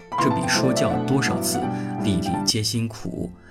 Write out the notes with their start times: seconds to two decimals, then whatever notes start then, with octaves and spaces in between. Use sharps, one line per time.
0.12 B5
0.18 C3 E3 B3 E4 C6
0.30 A5
0.43 G5
0.54 C3 F#3 A3 C4 E4
0.63 D5
0.76 E5
0.90 B2 A3 D4 F#5
1.26 G2 F#3 B3 E4
1.54 F#5
1.62 B2 G3 D4 G5
1.98 A2 G3 D4
2.25 G5
2.33 D3 G3 A5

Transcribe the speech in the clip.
这比说教多少次“粒粒皆辛苦”